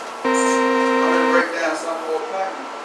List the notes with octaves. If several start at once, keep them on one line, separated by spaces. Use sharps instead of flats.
C4 A#4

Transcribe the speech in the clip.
I'm going to break down some more plain.